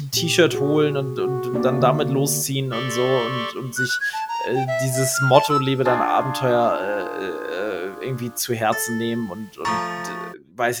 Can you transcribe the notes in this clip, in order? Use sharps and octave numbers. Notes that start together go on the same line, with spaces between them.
A#2 G4
F#4 G#4
F#4
A#3 B3 D4 F#4 G4 D5
D3
G4 A4 D5 C6 C#6
F#6
F#6
G#6
A5
A#5
G5
E5
E5
F6
A5
E6
D4 F4 G#4
A4
F3 A3 A5 A#5 C#6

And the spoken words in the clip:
ein T-Shirt holen und, und, und dann damit losziehen und so und, und sich äh, dieses Motto lebe dein Abenteuer äh, irgendwie zu Herzen nehmen und, und weiß